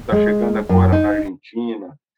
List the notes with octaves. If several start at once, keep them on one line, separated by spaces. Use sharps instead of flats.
G#3
F#2
D#4